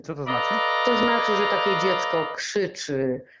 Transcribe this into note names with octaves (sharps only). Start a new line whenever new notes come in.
A4 B4 D5 D#5 F5 A#5